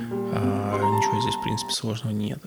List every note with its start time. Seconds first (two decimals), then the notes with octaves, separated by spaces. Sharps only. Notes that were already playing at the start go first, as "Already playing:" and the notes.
Already playing: A#2
0.11 G3
0.42 C3
0.73 G3 C6
0.82 A#5
0.92 A5